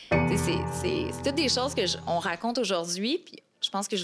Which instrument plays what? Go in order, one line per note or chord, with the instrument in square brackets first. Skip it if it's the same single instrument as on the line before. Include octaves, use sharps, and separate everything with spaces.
[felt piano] F1 E2 D5 C#7 D#7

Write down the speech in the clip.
tu sais, c'est toutes des choses que on raconte aujourd'hui, puis je pense que je